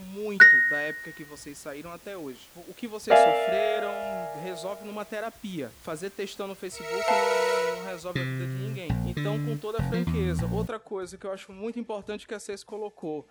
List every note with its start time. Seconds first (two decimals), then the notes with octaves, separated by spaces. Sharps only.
0.40 F#6 A#6
3.10 A#4 D5 E5 F5 G#5
6.70 A#4 E5 C#7
7.08 B4 F5 A5 E7
8.15 C3
8.89 A#1
9.17 D3
9.79 F1
9.94 F3
10.07 E2
10.38 A#1